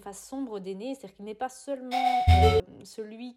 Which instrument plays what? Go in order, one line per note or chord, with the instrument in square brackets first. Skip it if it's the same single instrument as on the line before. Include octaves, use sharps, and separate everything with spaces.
[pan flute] F#5
F#5
[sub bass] E2 [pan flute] F#5
[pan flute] A4